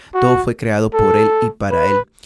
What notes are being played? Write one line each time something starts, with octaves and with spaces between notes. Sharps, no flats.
F#4
A4
B4